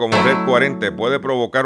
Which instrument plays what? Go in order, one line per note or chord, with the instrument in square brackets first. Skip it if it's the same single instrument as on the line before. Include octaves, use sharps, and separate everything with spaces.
[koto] F#3 A3 E4